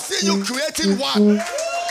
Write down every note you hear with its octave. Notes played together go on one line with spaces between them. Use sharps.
G3
G3
G#3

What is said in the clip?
see you creating one.